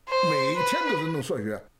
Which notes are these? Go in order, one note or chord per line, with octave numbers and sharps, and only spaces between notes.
C5
B4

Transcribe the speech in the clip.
每天都是弄数学，